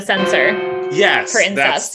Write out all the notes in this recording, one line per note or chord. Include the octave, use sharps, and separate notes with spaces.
F4 F#4 C5